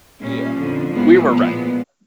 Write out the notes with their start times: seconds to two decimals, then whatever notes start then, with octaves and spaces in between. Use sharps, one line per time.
0.20 A#2 G3 C#4
0.56 F2 D3 F3
0.93 A2 F3 G#3 B3
1.29 A#2 F3 G#3 B3